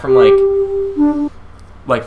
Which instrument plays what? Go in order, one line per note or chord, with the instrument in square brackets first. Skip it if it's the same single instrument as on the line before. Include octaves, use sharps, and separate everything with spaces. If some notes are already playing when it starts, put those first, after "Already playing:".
[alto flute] G4
D4